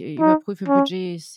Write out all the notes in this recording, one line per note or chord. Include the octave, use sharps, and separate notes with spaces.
D#4
C#4